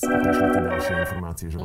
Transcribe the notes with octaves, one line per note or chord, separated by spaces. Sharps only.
B3 D4 F#4 E5 G5
C#5 G5 A#5